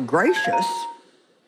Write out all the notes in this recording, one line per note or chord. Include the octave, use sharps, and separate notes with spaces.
G6
A5
G#6
F5
A#5